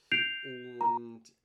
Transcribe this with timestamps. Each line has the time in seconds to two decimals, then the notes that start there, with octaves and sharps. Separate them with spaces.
0.12 G6 C7 D7 F7
0.81 A#5